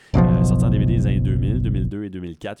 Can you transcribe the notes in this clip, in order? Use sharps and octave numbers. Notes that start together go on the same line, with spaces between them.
F#1 B1 B2 F3